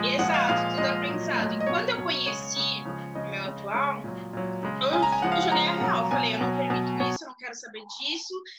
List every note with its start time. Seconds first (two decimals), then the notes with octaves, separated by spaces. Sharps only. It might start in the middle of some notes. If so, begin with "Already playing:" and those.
Already playing: A#2 F3 G#3
0.19 A#2 F3 G#3 F#5
0.30 D#5
0.34 F5
0.49 A#2 F3 G#3 F5
0.78 A#2 F3 G#3 D#5
1.08 A#2 F#3
1.38 A#2 F#3
1.60 D#5
1.66 B2 F#3 C#5
1.97 B2 F#3
2.26 C#3 G#3 C#5
2.56 C#3 G#3
2.85 C#3 F3 G#3
3.15 C#3 F3 G#3 D#5
3.45 C#3 G#3
3.74 C#3 G#3
4.04 A#2 F#3
4.33 A#2 F#3
4.63 C#3 G#3
4.92 C#3 G#3 G#5
5.03 A#5
5.12 G#5
5.22 C#3 F3 G#3 F#5
5.32 F5
5.42 F#5
5.52 C#3 F3 G#3 A#5
5.81 B2 F#3
6.11 B2 F#3 G#5
6.41 B2 F#3
6.70 B2 F#3
7.00 B2 F#3 C#5